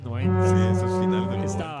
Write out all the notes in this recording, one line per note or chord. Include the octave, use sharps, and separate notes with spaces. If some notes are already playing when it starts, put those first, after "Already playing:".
Already playing: G2
F#3
F#3
G3